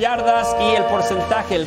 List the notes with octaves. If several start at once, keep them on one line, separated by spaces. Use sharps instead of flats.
A#3 D5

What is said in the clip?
yardas y el porcentaje, el